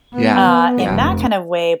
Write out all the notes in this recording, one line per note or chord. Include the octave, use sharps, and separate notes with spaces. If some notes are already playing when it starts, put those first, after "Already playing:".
B3
F1